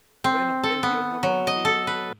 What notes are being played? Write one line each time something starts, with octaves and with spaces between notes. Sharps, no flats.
C4
A4
B3
F#3
D#5
A4
B4